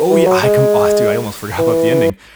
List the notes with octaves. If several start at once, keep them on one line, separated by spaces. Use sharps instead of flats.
E3
F#3
G#3
E3